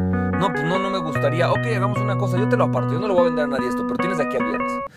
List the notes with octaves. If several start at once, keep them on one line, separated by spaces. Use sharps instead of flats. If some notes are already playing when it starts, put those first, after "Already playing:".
Already playing: F#2
B3
B3 C#4
G#4
B3 C#5
B2 D#5
B2 D#5
B2 C#5
B3
B3
B3
B3
B3 C#5
D#5
B3 C#5
D#5
C#5